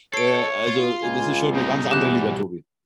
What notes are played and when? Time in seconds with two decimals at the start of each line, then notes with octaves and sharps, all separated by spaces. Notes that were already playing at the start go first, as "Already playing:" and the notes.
0.14 A4 C#5 C7 D7
0.67 F4
1.03 C#2 G#5
1.54 B2 G3 D#4
1.91 E2 G4 F#6